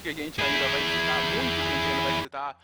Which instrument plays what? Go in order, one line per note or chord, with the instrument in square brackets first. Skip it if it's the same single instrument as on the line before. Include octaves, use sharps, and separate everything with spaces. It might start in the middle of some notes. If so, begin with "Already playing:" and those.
[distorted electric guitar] E4 G#4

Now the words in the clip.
que a gente ainda vai citar, muitas que a gente ainda vai citar